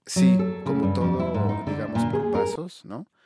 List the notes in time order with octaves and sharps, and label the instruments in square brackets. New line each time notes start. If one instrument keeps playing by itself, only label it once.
[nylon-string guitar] F#3
A4
C#3
G2
F2
E4
G#2
D#4
D3
A#2
G#4
A#4